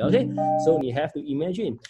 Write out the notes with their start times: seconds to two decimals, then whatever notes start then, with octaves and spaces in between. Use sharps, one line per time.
0.02 C3 G3 D4
0.37 D#5 G5